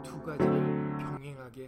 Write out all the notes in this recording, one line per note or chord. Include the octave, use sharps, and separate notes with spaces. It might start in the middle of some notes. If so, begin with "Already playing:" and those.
Already playing: D2 C3
D3 F#3 A3 C4